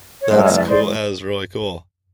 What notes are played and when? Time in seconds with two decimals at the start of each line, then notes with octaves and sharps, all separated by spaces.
0.20 C#5
0.31 G#3 C5
0.43 C#5 D#5
0.50 E3
0.56 D5 E5
0.68 G#3 C5 D5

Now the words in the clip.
That's uh, cool. That is really cool.